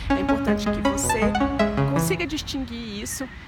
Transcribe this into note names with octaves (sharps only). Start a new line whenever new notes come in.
C#4
C#4
G#3
G#3
C#4 B5
B2
A5
G#3
F#5
C#4
G#3 E5
C#3
E3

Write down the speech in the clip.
É importante que você consiga distinguir isso